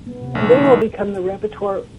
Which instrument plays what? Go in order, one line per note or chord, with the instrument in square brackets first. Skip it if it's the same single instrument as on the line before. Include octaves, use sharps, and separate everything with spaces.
[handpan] B3
C3 C4
[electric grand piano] A#1 [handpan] D3 C#5 E5
[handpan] D#4 E4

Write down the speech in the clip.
And they will become the repertoire